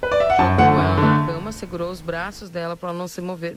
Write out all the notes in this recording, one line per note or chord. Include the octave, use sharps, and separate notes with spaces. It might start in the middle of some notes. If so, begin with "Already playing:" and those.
B4
D5
E5
F#5
F#2 A5
D3 A3 F#5
F#2
D3
A3